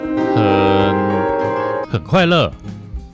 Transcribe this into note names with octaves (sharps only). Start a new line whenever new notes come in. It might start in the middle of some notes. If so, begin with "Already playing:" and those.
Already playing: C4 D#4
D#4 G4
G4 A#4
G#4 C5
A#4 C#5
C#5
G#4 C5
C#5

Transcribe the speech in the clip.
很很快乐。